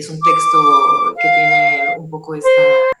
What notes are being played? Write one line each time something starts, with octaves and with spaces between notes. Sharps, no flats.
D6
F5
C5